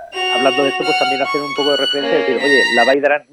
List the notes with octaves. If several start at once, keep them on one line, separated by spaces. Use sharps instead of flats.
F#4 F7
F#5 F6
C#6
F#6
A#3 C#4
A#5 B6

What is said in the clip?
hablando de esto, pues también hacer un poco de referencia y decir, oye, la Baidarán